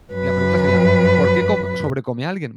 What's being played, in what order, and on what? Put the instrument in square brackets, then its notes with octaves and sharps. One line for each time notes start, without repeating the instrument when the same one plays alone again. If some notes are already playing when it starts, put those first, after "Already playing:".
[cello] F#2 B4